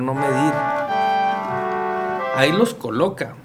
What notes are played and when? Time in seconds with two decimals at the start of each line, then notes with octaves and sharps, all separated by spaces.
0.14 A3 C#4 D4
0.55 D5
0.88 G3 A3 G5
1.47 F#4
2.19 G4 C5 E5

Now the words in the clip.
no medir. Ahí los coloca,